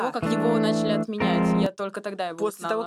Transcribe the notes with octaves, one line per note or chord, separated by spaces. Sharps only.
E3 A3 D4
F3 G#3 C4 F4 A#4